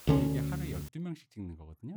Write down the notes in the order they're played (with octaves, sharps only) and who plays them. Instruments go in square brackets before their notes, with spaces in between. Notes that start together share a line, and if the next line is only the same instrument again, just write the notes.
[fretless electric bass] D2 D3 C#4